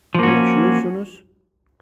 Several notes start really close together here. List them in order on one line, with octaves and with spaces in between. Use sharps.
F3 A#3 F#4 C#4